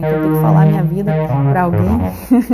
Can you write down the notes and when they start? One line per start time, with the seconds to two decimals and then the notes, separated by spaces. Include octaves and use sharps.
0.03 D#3
1.07 D#3
1.29 B2
1.34 C#3
1.72 G#2
1.86 E2
1.99 F#2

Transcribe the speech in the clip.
Então ter que falar a minha vida para alguém